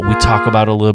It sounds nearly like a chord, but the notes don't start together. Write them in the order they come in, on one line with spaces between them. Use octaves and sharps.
F4 A#3 G#4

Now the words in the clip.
we talk about a little